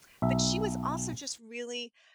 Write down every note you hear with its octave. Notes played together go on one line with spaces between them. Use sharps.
B1 E5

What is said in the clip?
but she was also just really